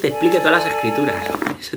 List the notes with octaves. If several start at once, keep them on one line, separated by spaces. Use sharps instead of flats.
A4 D5 G#5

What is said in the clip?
te explique todas las escrituras, eso